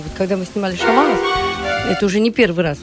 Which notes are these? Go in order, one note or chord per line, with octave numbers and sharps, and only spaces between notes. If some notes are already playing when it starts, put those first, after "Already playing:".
F4 G4 A#4 B4 F5 F#5
G4 F#5 C#6
D5 F5 F#5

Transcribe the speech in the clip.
И вот когда мы снимали шаманов, это уже не первый раз.